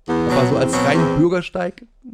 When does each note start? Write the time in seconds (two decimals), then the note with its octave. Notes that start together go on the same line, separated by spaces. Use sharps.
0.07 E2 B3
0.30 B2 F#3
0.51 E2 C4
0.73 B2 F#3
0.94 E2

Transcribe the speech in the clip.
aber so als rein Bürgersteig,